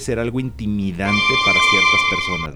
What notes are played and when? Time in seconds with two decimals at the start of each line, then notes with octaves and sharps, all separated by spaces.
1.08 C6 D6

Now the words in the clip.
ser algo intimidante para ciertas personas,